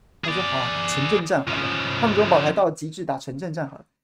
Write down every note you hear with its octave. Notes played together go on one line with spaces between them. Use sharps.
G#4 D5
F3 C#4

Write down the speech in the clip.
他说好了，打城镇战好了，抗中保台到了极致，打城镇战好了。